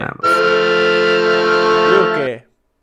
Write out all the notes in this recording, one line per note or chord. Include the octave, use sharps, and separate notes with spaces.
F3 A3 F6